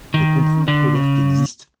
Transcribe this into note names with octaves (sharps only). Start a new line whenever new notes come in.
D#3
D3
C#3